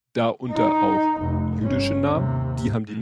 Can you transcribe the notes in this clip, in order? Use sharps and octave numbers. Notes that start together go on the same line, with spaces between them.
D#4
F1
G1 C#4
D#2 C3